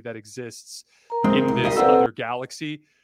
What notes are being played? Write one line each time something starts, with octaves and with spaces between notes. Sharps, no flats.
A#4 A#5
G#3 C4
C2
G3 D#5 F5
C4 A4 B4 D5 F#5